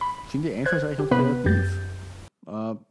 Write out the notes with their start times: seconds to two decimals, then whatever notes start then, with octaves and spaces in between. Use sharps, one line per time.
0.01 B5
0.66 C5 F#6 G#6
0.99 G4
1.11 C3 B3 B4
1.46 F#2 G4 G6 A6